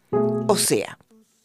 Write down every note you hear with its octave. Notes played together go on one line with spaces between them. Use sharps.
B2 A3 G#4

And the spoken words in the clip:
O sea,